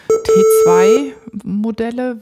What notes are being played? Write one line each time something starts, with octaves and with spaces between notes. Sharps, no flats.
A4
A4